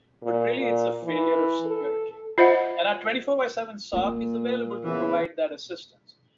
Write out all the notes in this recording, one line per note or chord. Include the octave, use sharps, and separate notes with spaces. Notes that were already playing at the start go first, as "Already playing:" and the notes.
A#2
A#2
E3
A4
F4 C5 D#5 E5 F#5
A#2 G3 A#3
C#3 E3 B3 E4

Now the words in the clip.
but really it's a failure of security. And our 24 by 7 SOC is available to provide that assistance,